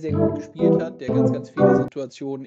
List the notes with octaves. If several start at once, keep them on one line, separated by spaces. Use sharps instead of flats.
G2 D3 A3 E4
E3 G3 B3
B2 A3 C4
C3 G3 B3 D4 F#4